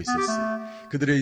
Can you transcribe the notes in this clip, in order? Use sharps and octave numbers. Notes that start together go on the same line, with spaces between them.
B3
G4
A3